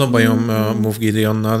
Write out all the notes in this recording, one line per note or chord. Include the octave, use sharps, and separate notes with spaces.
B3
G#3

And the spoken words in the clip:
a bajom uh, Moff Gideonnal,